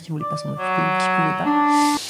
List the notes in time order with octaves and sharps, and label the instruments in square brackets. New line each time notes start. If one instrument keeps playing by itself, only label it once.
[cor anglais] D5
F#3
[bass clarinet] D4